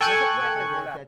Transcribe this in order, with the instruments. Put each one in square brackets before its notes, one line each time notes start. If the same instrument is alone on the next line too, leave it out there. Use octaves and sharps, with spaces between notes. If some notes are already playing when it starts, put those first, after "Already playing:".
[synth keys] A4 G5 G#5 C#6 F#6 G#6